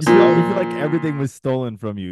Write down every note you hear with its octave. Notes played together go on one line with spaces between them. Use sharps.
A#2 F3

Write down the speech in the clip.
You So feel you feel like everything was stolen from you.